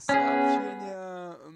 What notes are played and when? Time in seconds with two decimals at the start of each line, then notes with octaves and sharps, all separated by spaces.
0.09 C#4
0.14 G#4
0.19 B3